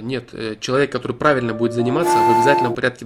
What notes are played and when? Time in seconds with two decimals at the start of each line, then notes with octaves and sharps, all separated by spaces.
1.27 D5
1.79 C#4 F4
2.04 D#3 A5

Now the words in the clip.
нет. Э, человек, который правильно будет заниматься, в обязательном порядке